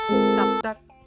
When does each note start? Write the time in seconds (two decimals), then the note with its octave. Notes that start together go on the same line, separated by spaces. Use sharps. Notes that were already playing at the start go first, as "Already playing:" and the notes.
Already playing: A4
0.09 G#3 C4 F4 A#4